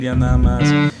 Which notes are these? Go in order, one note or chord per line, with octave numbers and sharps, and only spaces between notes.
F1
C2 F#2
F#3
D3